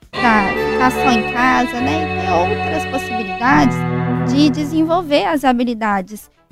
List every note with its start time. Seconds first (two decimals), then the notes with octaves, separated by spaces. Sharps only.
0.13 D2 D3 G4
0.55 A4
0.96 F#4
1.36 E4
1.77 F#2 D3 F#4
3.41 E2 B2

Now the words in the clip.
da ficar só em casa, né, e ter outras possibilidades de desenvolver as habilidades